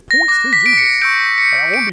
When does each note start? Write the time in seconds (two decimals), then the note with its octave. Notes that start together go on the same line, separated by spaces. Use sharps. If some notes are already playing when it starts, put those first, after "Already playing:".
0.11 A#6
0.28 D6 F#6 A#6
0.53 B6
0.66 D7
0.77 C#7
1.02 C#6 E6 G6 D7
1.38 C#7
1.74 D7